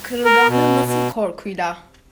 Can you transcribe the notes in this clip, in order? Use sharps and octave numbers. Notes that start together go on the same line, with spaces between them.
A#4
B2
B2